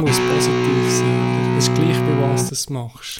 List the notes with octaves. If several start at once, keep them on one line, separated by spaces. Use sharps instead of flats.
B2 F#3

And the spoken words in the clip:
muss positiv sein. Oder? Es ist gleich, bei was du das machst.